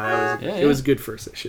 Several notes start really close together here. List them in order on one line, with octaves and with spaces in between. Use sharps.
C#5 F#4 G#4